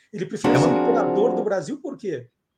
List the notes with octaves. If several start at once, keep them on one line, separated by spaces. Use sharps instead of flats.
F3 C4 D4 F#4 G#4 A#4